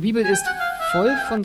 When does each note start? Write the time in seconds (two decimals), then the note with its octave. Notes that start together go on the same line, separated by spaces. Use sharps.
0.25 G#5
0.32 G5
0.46 F#5
0.60 F5
0.80 E5
0.90 F5
1.08 G#5
1.18 G5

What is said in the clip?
Bibel ist voll von